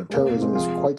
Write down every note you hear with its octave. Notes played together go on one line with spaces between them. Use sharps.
G#3
C3 A#3
A#3
C3
G#3 C4
F3 F4 G#4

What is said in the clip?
of terrorism is quite